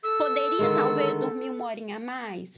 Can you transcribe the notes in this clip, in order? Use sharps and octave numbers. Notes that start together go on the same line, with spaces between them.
A4 E6
D3 D#3 G#3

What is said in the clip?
Poderia talvez dormir uma horinha a mais?